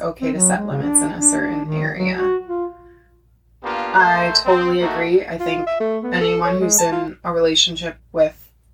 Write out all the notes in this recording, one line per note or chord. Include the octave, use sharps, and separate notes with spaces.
C4
F#3
G#3
C#3
D4
D4
D4
D#3
F#3
F#4
F4
A#3 B3 D4 F4 G4
A3 A#3 C5
C4
A3 A#3 D#4 F#4
F4
E5
A3
B3
A4
C#5
G#3
A5
F4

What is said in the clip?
okay to set limits in a certain area. I totally agree. I think anyone who's in a relationship with,